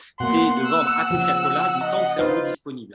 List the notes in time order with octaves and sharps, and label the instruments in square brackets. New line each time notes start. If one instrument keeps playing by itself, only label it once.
[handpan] B2 A#3 [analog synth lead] F#5 [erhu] C6
[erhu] E6
[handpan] C#3 F3 [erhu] E6
[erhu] D#5
[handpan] D#4 B4 C5 [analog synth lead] F4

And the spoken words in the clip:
c'était de vendre à Coca-Cola du temps de cerveau disponible.